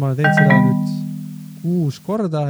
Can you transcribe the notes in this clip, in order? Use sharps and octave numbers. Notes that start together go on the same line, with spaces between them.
D#3 G3
D#3 G3
G3 B3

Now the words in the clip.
ma olen teinud seda nüüd kuus korda,